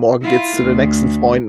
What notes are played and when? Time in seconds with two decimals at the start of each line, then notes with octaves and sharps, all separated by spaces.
0.22 E4 F4
0.57 D2